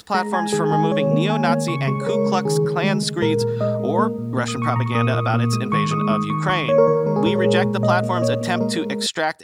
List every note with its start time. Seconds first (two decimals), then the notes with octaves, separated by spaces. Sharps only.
0.14 G#3 A#5
0.34 G#3 G#5
0.53 D#3 G#4
0.72 G#3 G#4
0.91 D#3 C#5
1.11 A#3
1.30 A#3 G#5
1.49 A#3
1.68 C#3 C#6
1.88 G#3 C#6
2.01 C#5
2.07 G#3 A#4
2.26 C#3
2.45 D#3 G#4
2.65 D#3
2.83 G#3
3.03 G#3
3.22 A#2 A#4
3.42 A#2
3.61 G#3 D#5
3.80 G#3
3.98 A#3
4.18 A#2
4.38 A#3
4.48 D#6
4.57 A#2
4.62 C#6
4.76 A#2 A#5
4.86 C#6
4.95 A#3 D#6
5.15 A#2
5.34 A#3
5.53 G#3 D#6
5.72 D#3 C#6
5.91 G#3 D#6
6.11 D#3
6.30 D#3 C#6
6.49 D#3 C#6
6.68 A#3 C#5
6.78 A#4
6.87 D#3 C#5
7.06 G#3 A#4
7.16 G#4
7.26 A#2 A#4
7.35 C#5
7.45 G#3
7.65 A#2
7.83 A#2 D#5
8.03 A#3
8.16 D#5
8.22 A#3 C#5
8.41 A#3
8.61 G#3 A#4
8.80 G#3